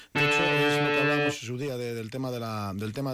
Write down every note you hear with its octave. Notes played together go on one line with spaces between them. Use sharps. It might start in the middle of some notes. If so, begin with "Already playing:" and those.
D4 A4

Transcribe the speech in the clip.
De hecho, es lo que hablábamos en su día del tema de la, del tema